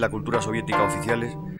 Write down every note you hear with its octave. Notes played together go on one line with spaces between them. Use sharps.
D3
D#3
E3
F3 G3
E3
D#3
A#3 D4 F4
D3
D3 G3
D#3
F#3